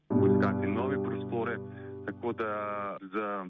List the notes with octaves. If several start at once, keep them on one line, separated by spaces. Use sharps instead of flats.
G2 B2 G3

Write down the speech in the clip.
poiskati nove prostore, tako da z